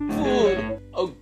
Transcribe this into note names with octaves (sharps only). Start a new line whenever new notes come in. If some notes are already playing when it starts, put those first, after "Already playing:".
Already playing: D4
A2
A3 G#4
F#3
C#5
A2